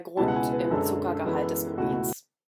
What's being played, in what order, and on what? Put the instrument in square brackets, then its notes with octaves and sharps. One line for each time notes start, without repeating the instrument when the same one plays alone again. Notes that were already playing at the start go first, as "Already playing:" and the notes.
[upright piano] C#2 B2 G#3 B3 E4 A5
F#5
G#5
B4
F#2 D3 G#3 D4 A4
F#2 E3 G#3 B3 E4
C#2 B2 A3 E4 F#4